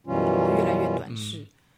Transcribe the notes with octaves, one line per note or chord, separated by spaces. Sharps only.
F#2 B2 E3 G3 C#4 F4